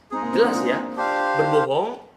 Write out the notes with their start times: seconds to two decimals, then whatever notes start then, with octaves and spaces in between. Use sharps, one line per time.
0.11 G#3 C4 D#4 G#4
0.23 A#3
0.33 C4
0.44 D4
0.54 F4
0.96 D4 G4 C5 F5
1.39 D#4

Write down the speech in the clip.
Jelas ya, berbohong